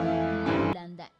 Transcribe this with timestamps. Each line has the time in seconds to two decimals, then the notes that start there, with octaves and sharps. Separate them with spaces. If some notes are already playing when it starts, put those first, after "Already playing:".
Already playing: F2 E3 A3 E4 F5
0.46 A1 G2 E3 A3 C4